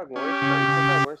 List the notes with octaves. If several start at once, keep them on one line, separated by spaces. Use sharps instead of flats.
C#4 G4
C#3
C#3